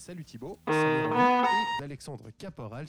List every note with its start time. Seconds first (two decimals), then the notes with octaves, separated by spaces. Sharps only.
0.68 D#3
1.15 B3
1.46 A#5